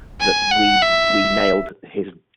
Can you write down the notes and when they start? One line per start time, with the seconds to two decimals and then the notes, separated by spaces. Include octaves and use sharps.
0.20 G#5
0.51 F#5
0.82 E5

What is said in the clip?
that we we nailed his